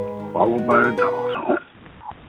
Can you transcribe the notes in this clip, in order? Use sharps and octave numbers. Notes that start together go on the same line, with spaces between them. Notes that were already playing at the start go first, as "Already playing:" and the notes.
Already playing: G#2 G#3 B4
D#3
D#3
F#4
D4 G#4
A#4
B2 B4